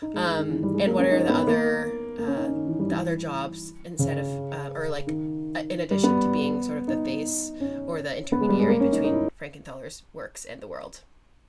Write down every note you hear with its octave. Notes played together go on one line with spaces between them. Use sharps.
D#4
G#3
G#3
D#3
E3
G3
G#3
A#3
C#4
D#4
B3
A#3
A#3
C#4
D#4
C#4
D#3
E3
G3
E3
C#3
D#3
G3
B3
D#4
C#4
B3
G#3
G3
G#3
A#3
C#4
D#4
D#4
E4